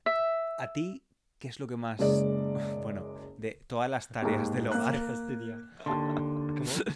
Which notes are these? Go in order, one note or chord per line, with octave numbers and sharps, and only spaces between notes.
E5
F#1 G#3 D5
D#2 G#2
A#3 F#6
D#2 D3 A5 C6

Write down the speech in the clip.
¿A ti qué es lo que más... Bueno, de todas las tareas del hogar. ¿Cómo?